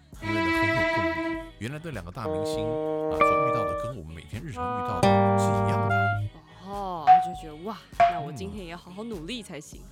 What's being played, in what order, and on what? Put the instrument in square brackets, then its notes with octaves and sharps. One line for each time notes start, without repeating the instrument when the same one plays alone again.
[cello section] E4
[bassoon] D#3
[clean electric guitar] D5
[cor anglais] B3
[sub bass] G#2 [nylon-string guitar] G3 [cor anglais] A#3
[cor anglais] F5
[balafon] F#5
F5